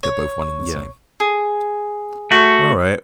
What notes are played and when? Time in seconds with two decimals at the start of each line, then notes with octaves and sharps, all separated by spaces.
0.03 C#5
1.20 G#4
2.31 A3 F#4